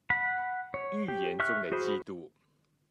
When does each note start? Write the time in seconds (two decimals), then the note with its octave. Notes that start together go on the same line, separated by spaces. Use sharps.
0.10 F#5 B5
0.74 C#5
1.08 G4
1.40 E5 C#6 F6 F#6
1.72 F#4 G#4 C5 B5